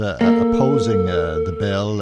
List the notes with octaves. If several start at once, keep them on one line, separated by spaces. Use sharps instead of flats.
A#3 A4